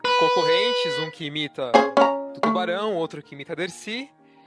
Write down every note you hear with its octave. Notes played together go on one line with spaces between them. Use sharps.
B4
C#4 G#4 C5
C#4 A#5
A3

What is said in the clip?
concorrentes, um que imita do Tubarão, outro que imita Dercy.